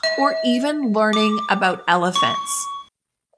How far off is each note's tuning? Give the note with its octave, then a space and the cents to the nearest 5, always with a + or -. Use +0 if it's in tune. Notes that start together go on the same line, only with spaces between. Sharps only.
E5 -40
D6 +15
C#6 +15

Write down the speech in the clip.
or even learning about elephants.